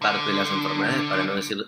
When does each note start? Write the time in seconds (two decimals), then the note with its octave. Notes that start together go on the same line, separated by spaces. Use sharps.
0.02 D3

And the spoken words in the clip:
parte de las enfermedades, para no decir